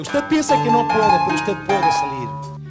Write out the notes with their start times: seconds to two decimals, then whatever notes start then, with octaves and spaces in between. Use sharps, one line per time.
0.09 G2
0.49 D3 A5
0.69 A5
0.89 F3 G#5
1.03 A5
1.09 G#5
1.29 D#4 G#5
1.69 C#3 G5
1.83 G#5